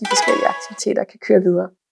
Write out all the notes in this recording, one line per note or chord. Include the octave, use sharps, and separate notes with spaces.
G4
B4
G#4
E4
C#5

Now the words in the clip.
de forskellige aktiviteter kan køre videre,